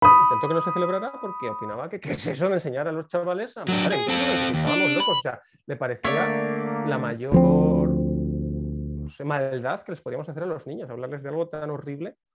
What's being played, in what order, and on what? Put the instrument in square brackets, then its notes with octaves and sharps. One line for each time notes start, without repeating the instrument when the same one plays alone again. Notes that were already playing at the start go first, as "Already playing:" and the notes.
[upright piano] B5 D#6
[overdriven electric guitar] F#3 D4
G#4
C4 A4
D#2
D4
B5
[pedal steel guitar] D3 A3 E5 [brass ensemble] A#3 [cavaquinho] C#5 D5
[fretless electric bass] D2 F3 C4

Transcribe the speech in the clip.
Intentó que no se celebrara porque opinaba que qué es eso de enseñar a los chavales a montar empresas, que si estábamos locos, o sea, le parecía la mayor maldad que les podíamos hacer a los niños, hablarles de algo tan horrible